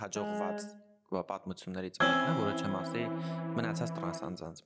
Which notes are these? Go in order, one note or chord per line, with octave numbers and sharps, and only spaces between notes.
G#3
E3 C4 C#4 E6 G#6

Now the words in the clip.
հաջողված պատմություններից մեկն է, որը չեմ ասի մնացած տրանսանձանց